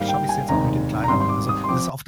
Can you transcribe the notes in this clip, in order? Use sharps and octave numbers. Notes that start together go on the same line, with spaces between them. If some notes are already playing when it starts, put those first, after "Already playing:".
Already playing: G#1 G#2 G3 A#3 F5
G5
G#5
F1 D#2 D#3 G#3 C4 A#5
A#5
G#1 G#2 G3 C4 C6
C6
D6
D#6
C6
F3 C4 D6